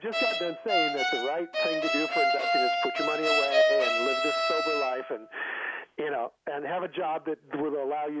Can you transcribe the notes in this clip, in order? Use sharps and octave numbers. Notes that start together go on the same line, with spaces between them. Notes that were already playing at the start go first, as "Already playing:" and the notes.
E5
F5
F#5
D#5
E5
F5
F5
E5
E5
D#5
E5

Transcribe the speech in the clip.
just got done saying that the right thing to do for investing is put your money away and live this sober life, and you know, and have a job that will allow you